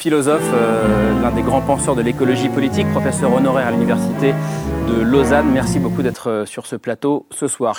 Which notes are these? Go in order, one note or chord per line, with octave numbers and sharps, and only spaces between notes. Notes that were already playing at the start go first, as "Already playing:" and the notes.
E3 A3 D4 G4
C2 B2 G#3 C4 F4
A2 E3 A3 C4
D2 D3 F3
A#2 F3 A#3 C#4 F#4
F#2 D#3 G#3
E3 G3 A#3
G#2 D#3 F#3 A#3 C#4
D#3 G#3 C#4 E4 G4
D2 C#3 E3 G#3
D#2 D#3 F#3 A#3
B1 A2 F3